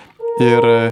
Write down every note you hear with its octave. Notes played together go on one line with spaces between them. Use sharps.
A#4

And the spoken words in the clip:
Ir,